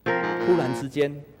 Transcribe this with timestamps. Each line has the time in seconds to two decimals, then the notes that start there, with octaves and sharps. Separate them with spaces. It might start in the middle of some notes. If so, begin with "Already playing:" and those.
0.06 F3 C4 A#4
0.23 G#2
0.39 A#2